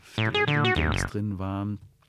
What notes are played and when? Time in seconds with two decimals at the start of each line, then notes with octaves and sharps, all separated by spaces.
0.18 A2
0.34 G#4
0.48 D3
0.65 F#4
0.76 D#2
0.92 F#1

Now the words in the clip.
die Leute, die in Gangs drin waren,